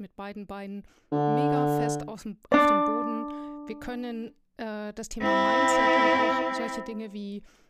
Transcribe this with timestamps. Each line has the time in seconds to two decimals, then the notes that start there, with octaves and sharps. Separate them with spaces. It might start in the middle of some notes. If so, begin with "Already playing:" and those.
1.12 D3
2.52 D4 D5
5.21 C4 E4